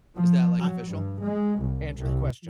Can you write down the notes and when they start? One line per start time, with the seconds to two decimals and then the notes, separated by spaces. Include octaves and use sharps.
0.17 F3
0.57 F#3
0.89 G2
1.21 G#3
1.58 C2
1.96 C2